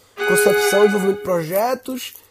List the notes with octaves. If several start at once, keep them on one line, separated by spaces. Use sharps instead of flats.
G#4 F#5